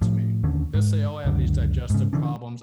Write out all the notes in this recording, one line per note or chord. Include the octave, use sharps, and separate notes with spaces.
A2 F3
D#2 D3 C#4
G#2
C#2 F#2 D3
G#2 C#3
D3 E3 C#4 D4